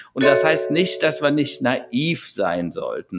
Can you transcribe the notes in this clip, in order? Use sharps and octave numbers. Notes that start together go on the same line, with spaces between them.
F#4 A4 C#5 D#5 E5 C6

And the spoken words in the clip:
Und das heißt nicht, dass wir nicht naiv sein sollten.